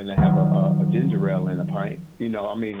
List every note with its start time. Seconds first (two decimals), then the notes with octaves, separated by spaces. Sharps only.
0.18 D#3 F3 F#3